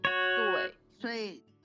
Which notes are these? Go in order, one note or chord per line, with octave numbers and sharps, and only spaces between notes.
F#4 C#5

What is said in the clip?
对所以